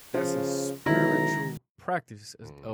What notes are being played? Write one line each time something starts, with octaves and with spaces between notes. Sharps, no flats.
C#3 F3
B1 D3 D#3 G#3 E4 A#5